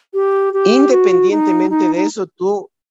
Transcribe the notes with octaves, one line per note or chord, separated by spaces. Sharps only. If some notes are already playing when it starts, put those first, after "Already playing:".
G4
G4
F#4
D#4
D#4
D#4